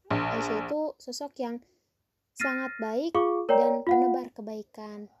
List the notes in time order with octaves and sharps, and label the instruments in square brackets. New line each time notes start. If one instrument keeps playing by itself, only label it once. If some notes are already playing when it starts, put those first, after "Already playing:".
[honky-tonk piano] A#1
[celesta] F6 A6 A#6 C7 D#7
F4 G#4 F5 C#6 D6
A#4 C#5 D5 G5 A#5
F4 F5 F#5